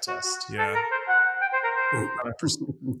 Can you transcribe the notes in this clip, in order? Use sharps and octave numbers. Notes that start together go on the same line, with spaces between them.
F#4
F#4
A4
A#4
C5
F#5
G5
C5
A#4
C5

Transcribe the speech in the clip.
test. Yeah, 100%.